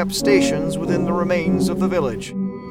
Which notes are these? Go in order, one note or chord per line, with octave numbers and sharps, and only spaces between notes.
D#3 A#3 C#4
D#2 C#3 F#3 A#3 D#4
F2 C#3 F#3